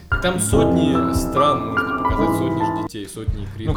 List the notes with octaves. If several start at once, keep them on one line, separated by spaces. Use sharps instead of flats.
F6
F2 C3 E3
E6
D6
F6
D6
B5
G#2 E3
A5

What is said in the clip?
Так там сотни стран можно показать, сотни же детей, сотни Ну, икринок.